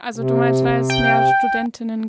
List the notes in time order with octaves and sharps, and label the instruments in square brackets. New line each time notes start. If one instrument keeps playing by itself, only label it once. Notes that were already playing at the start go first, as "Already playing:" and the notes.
[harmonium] C3
[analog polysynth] G5